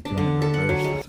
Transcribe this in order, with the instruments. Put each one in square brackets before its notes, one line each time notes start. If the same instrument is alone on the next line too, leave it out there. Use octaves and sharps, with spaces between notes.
[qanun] D4
D3
A4
F#5
F#3
G#3